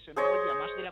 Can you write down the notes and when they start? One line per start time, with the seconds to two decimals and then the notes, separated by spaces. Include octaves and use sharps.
0.16 G#4 C5 C#5 D#5